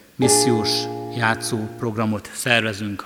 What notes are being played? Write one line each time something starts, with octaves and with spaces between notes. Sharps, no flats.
A#2 D4 G#4